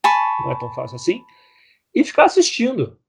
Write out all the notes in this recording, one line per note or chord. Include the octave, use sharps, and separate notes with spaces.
G#5 A5 B5 C#6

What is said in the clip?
não é tão fácil assim, e ficar assistindo.